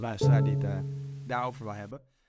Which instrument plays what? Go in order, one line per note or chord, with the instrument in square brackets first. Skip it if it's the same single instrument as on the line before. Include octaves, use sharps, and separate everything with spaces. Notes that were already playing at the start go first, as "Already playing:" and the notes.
[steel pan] C#3 A4